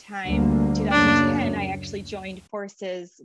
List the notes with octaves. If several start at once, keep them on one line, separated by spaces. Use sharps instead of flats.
D2 D3 G3 A#3
F#2 C#3 F#3 A#3 D4